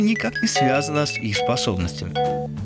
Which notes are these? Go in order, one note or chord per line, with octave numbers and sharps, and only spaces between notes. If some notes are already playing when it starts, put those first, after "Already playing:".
Already playing: G#4
B6
G#6
G#4 C#5 F#5 B6
E7
E7
E7
C#7
B4 F#5 C#7
B4 F#5